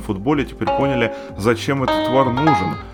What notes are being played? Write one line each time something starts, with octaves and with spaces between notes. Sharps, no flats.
C#4
D#4
A#4
G#4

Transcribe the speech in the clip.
футболе, теперь поняли, зачем этот ВАР нужен.